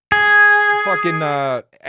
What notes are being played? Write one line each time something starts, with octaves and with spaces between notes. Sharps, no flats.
G#4